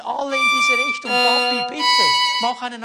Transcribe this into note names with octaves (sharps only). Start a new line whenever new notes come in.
D6 D7
B3 F6
B5 C#7